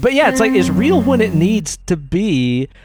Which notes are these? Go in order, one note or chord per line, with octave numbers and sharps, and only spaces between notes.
C4
F#2